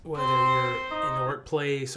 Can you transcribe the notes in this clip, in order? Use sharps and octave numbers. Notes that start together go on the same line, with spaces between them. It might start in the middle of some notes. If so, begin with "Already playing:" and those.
C4 C5
D#4